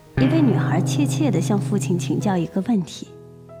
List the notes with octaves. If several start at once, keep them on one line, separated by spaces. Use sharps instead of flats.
C3 D#3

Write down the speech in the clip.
一位女孩怯怯地向父亲请教一个问题：